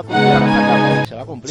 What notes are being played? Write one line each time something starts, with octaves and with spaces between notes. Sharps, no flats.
C#3 G#3 B3 D#4 F#5
G#5